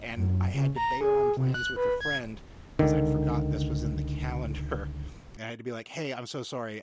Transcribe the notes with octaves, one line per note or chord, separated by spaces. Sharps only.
F#2
C#3
A#5
G#4
C3
F#6
B4
G#6
C#2 D3 D#3